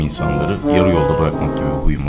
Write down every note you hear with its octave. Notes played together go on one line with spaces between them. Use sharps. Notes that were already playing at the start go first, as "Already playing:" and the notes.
B1 B2 D#3 F3 F#3 F4
D3
G#2 G#4 B4
C3 D#3 A3 C4 C#4 D#4